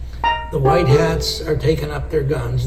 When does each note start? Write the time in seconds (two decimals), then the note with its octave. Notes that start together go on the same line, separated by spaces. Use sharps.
0.24 A#5
0.65 G4
0.90 A4